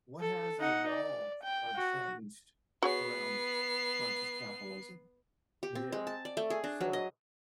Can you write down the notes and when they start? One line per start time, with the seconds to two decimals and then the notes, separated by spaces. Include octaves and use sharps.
0.21 A4
0.60 D#4 F#5
0.90 D5
1.44 G5
1.76 F#4
2.82 B3 F#4 G#4 C#5 C7
5.63 G4
5.75 C4
5.92 G#3
6.07 A5
6.25 D5
6.37 A3
6.50 G#4
6.64 D4
6.81 F#3
6.93 D#5